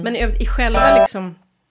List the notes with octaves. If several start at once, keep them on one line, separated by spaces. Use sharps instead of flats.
F1
G3 E5